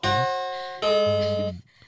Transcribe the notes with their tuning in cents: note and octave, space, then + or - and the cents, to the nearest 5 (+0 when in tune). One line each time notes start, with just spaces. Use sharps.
F#4 +0 C5 +40
G#3 -5 A4 -35